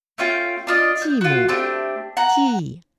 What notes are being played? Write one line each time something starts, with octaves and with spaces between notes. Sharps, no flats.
A3 C#4 F4 G5
D4 F4 D#5
G6
F4 F#4
A3 C4 D4 G4
F#5 A#5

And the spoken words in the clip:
Chị mụ, chị